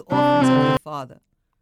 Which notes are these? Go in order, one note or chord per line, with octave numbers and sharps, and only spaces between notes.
C3 D4
C3 C4
D3